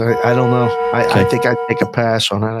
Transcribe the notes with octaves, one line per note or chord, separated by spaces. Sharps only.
A#4 F#5 B5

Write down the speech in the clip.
I, I don't know. I, I think I'd take a pass on that.